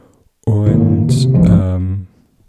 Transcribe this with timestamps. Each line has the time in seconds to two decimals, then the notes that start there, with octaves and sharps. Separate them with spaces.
0.66 A2 D#3 A#3
1.09 C3
1.34 D#1 A1 F3 G#3